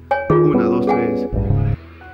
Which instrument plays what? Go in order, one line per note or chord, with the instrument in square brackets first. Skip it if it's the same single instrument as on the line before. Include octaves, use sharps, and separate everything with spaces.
[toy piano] C#5 G#5
[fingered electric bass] D#3 [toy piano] F4 G#4
[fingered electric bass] G3 B3 C#4
[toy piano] G#4 F#5 G#5
[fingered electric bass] A1 G2
D#1 G#2 C#3